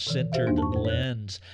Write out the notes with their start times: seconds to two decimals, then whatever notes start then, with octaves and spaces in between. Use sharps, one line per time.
0.07 B2 D#3 E3
0.32 F#4 G4 C5 E5 F5
0.46 E2 G2 A#3 D4 D#4
0.58 A5 C#6
0.72 F2 C5
0.85 C#5 F#6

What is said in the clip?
centered lens,